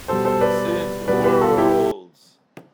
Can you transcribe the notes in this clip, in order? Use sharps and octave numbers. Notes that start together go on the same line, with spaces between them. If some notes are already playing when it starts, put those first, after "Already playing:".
B2 G3 A4 C5
A4 C5
B4 D5
B2 G3 B4 D5
G4 B4
F4 A4
E4 G4